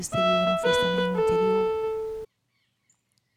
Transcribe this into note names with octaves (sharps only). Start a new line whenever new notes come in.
E5
B4
A4